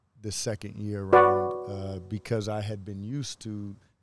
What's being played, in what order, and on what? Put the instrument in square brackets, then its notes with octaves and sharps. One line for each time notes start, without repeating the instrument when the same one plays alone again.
[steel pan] F#4 B4 D5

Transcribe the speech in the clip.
this second year around uh, because I had been used to